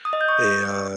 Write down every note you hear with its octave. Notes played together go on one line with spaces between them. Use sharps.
D#6
D#5
G6
C#6